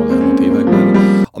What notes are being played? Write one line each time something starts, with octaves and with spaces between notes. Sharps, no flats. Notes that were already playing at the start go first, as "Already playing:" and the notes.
Already playing: G#3 A#3
C4
C#4
A#3
F3
G3
G3